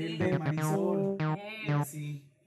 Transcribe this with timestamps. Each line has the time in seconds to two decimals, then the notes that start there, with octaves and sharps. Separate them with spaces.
0.20 G#2 F#3
0.32 C#3
0.45 C#3
0.57 D#3
0.70 G3
1.20 D#3
1.68 D3